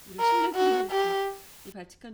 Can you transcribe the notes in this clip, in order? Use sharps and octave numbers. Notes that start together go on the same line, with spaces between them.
A#4
F#4
G4